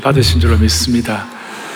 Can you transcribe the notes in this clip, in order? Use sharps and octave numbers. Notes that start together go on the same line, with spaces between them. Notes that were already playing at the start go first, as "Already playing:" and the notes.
D3
A2
E2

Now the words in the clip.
받으신 줄로 믿습니다.